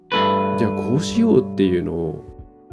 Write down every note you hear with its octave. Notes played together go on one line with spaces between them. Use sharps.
G2 A3 B4